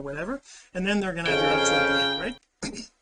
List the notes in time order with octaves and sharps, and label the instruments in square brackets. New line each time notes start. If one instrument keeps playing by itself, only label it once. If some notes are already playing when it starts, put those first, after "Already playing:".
[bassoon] F2 [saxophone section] C#3 [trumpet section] C#4 F5 G#5 [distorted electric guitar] G5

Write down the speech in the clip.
whatever. And then they're going to have your outro at the end right?